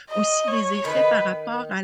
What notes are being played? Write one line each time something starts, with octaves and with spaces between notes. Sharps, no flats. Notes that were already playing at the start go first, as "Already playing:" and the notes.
D#5
C#5
D#3 B4